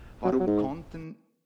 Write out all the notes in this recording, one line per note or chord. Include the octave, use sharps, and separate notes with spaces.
F#3
C3
F#3
G#2